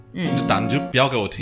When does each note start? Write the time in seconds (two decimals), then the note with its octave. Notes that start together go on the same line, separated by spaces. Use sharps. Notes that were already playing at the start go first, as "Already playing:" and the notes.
0.24 F3 A#3 C#4 C#5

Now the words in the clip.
嗯，你就打，你就不要给我停。